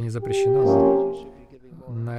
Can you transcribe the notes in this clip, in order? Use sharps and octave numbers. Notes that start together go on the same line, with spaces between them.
G4
C3 F3 A#3 C#4